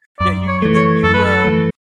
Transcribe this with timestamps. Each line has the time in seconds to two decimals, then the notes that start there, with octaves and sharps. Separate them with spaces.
0.20 F#2 D5
0.48 C#5
0.62 E3 A3
0.75 C#5
1.03 F#2 A4
1.13 B4
1.25 A4
1.44 E3 A3